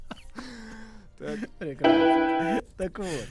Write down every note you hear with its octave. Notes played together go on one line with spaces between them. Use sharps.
E4 B4 G5 F#7